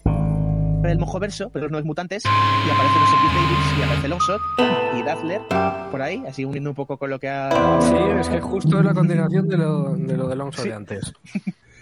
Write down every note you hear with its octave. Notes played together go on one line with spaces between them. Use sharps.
G#1 D3
C2 G#2 C#3 C6
C6
E2 D3
D#6
A2 C3 A3 B3 E7
F#2 G3 G4 E5
E2 B3 C4 E4 D5
D#3 E3 F#3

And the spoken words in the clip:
el mojoverso, pero los nuevos mutantes, y aparecen los X-Babies, y aparece Longshot y Dazzler, por ahí, así uniendo un poco con lo que ha hablado. Sí, Juanjo. es que justo es la continuación de lo de, lo de Longshot Sí. de antes.